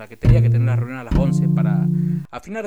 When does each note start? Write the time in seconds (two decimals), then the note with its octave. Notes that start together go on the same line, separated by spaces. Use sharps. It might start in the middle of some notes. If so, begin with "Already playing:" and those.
0.25 A#2 A3
1.11 D3 F3